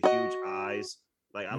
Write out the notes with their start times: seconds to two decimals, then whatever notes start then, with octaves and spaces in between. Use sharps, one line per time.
0.03 F#4 D#5